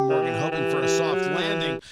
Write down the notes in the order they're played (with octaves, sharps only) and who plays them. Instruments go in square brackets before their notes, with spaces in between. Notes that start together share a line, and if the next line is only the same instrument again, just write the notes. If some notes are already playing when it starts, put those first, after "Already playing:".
Already playing: [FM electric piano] G4
[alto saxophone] D#3
E3
E3
E3
F#3
E3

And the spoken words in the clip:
Morgan, hoping for a soft landing.